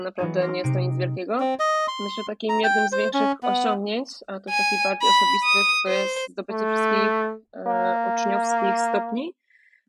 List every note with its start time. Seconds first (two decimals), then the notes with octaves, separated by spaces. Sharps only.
0.18 E3 F#3 B3 D#4 G#4
0.41 C6 D6 F6 A#6 C7
0.64 C3 D#4 C7 D7
1.40 C4
1.59 D#5
1.88 C6
2.49 A#5
2.64 G5
2.92 C5
3.14 C#4
3.43 B3
4.49 G#5
5.02 B5
5.44 D#6
5.87 C5
6.50 A3
7.67 A#3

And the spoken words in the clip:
naprawdę nie jest to nic wielkiego. Myślę, że takim jednym z większych osiągnięć, a też takich bardziej osobistych, to jest zdobycie wszystkich uczniowskich stopni,